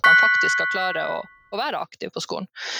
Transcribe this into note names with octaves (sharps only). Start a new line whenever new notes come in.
C#6 F#6 B6